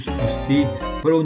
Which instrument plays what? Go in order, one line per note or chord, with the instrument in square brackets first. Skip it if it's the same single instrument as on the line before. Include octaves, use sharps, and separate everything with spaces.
[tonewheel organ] D2 [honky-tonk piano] D3 C#4 [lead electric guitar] F#3 C#5
[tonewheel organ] A1 D5 E5 [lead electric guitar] A#2 G4 [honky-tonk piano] F3 C4 [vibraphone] C#5
[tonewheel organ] F#2 C5 A#5
[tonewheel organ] G1 F#3 D#4 [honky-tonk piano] F4 C5 D#5